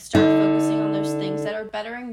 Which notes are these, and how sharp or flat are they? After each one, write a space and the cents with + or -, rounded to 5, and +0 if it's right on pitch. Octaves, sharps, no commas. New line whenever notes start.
D3 +0 D#4 +35